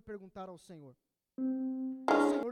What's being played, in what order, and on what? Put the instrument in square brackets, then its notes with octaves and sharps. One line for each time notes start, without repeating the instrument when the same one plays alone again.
[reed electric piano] C4
[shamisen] G#3 C#4 [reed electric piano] D4 E4